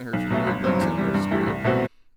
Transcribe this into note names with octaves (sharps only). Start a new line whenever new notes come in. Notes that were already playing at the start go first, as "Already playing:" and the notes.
B1
B2 F#3 A3
G1
G2 F#3 C4
E2
C3 G3
G2
E3 A3 E4 G4
C2
B2 A3 C4 F#4